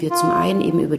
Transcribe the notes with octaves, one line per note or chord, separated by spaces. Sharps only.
F4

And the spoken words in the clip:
wir zum einen eben über